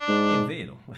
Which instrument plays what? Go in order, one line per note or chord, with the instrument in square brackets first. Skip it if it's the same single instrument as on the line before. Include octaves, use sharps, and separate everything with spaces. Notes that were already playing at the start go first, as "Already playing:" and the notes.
Already playing: [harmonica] D4
[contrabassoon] G#2